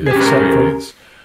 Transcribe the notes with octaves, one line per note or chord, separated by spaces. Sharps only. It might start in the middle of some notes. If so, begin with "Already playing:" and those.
C#4 G4 G#4 A#4 B4